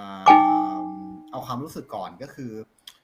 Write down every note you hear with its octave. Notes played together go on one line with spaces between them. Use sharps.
D#4 G5 G#5 D6